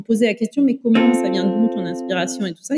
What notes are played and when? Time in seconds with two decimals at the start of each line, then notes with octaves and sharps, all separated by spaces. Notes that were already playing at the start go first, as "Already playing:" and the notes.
0.95 C4 F4 A4